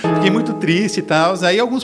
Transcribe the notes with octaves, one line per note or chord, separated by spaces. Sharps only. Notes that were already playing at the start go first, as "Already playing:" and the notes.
E3 G#3 D#4 G#4 A4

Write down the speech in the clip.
Fiquei muito triste e tal. Aí alguns